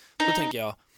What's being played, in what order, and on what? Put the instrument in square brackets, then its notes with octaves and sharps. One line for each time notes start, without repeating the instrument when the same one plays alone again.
[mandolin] D#4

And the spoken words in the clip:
då tänker jag